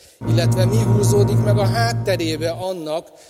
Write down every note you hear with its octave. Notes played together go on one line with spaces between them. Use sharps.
A1 A#2